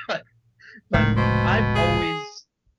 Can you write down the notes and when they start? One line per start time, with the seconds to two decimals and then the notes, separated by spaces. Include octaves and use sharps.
0.94 F1 C#2 A2 D#3
1.17 B2 C5
1.75 G#4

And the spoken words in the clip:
but I've always